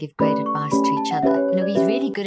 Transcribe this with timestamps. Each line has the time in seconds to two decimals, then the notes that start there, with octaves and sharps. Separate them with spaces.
0.20 A3 C#4 G4 B4 D5 B5
0.46 C#6
0.71 A3 C#4 G4 B4 D5 B5
0.84 B5
0.97 A5
1.11 F#5
1.23 C#4 G4 B4 E5
1.36 C#5
1.48 C#5
1.62 D5
1.75 C#4 G4 B4 E5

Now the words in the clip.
give great advice to each other. You know, we're really good